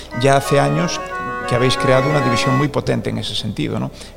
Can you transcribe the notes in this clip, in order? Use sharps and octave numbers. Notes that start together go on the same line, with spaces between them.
D#4 B5
G#4 F#5
F#4 D#5
C#4
D#4 C#5
F#4
C#5
F#4 B4
B3
F#4 C#5
C#4
F#4 B4
G#5
C#4 B5
C#6
F#4 B5
C#4 G#5
C#6
F#4 B5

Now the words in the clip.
ya hace años que habéis creado una división muy potente en ese sentido, ¿no?